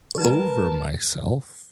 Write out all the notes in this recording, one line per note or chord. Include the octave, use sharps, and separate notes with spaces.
E3 G#3 A#4 B4 A5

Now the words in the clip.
over myself.